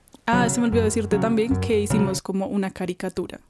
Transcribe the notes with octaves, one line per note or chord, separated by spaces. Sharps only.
C#3 F#3
F#2
C#3 F#3
F#2
C#3 F#3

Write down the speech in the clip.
Ah, se me olvidó decirte también que hicimos como una caricatura.